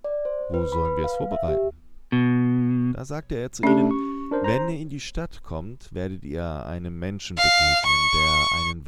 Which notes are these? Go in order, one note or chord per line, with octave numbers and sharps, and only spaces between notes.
D5
C5
B4
B5
B4
F5
E5
G4
B2
A3 C#4 D4 G4
C#6
D4 A#4 C5
C5 A#5
F5
C#6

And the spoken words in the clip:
Wo sollen wir es vorbereiten? Da sagte er zu ihnen, wenn ihr in die Stadt kommt, werdet ihr einem Menschen begegnen, der einen